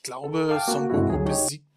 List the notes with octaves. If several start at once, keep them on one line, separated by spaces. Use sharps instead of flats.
A4
F5 G5 A5 D6
A#3 F#4
G2 C3 G#3 E4 F#4
D2 F#3 G#4
D#4 G4 C#5